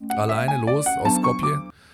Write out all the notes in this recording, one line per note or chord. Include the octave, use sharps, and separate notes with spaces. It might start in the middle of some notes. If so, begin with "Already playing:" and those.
Already playing: A3 C#4
F#5
E5
G#5
D5
F#5
F#3 B3 D4 A5
C#6
D6